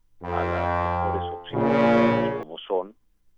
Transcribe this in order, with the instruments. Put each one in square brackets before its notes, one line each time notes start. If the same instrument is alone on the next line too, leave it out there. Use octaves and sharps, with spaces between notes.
[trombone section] F2
[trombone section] A#1 C#3 [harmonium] A#2